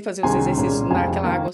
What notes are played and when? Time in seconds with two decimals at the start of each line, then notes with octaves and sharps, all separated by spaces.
0.23 C2 C3 D#3 G#3 C#4 G#5 C6
0.57 C2 A#2 G#3 C#4
0.90 F1 F2 C3 F5 G#5
1.24 D#3 A#3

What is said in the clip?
a fazer os exercícios naquela água